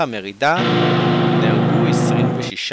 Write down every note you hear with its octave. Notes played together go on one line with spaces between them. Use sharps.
B2 D3 F3 A#3 B3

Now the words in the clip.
המרידה נהרגו 26